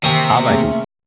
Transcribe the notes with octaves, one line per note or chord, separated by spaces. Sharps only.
C3 D#3 A#3 G5 G#5 C#6 D#6
A3 A#3 C#4 G#4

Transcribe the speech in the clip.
Arbeiten.